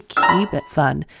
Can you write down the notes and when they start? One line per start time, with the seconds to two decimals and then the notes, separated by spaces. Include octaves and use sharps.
0.17 E6
0.23 A#5
0.29 B5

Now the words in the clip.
keep it fun.